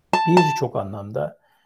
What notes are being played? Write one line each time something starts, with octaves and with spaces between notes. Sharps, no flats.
A5
A5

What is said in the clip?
birçok anlamda